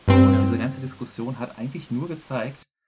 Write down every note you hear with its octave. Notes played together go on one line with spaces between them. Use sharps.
G2 C4